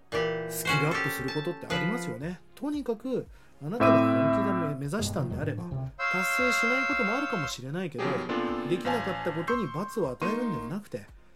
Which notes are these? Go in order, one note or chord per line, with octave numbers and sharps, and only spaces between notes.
A#2 E3 G4
C#4 F#4 C5
G4 A4
A5
F3 B4
A2 C4 E5 D6 D#7
D1 G2 B2 G#3
C3 D#3 F3 F#3
E2 B2 F#3 G#3
A2 D4
F3
C#2 C3
C#5 F5 C6 E6 G6
B2 D#3 F3 F#3 G4 G#4
A#2 B3 C4 D4 F4 A4
A1 C5 F5 G#5 A5
C6 C#6 E6 G6 C7
A#3 D#4 C6 C#6 D#7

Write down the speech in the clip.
スキルアップすることってありますよね。とにかくあなたが本気で目指したんであれば達成しないこともあるかもしれないけどできなかったことに罰を与えるんではなくて